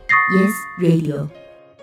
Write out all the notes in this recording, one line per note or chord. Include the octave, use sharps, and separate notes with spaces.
C#6 D#6 A6 A#6 C7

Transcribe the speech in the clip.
Yes Radio，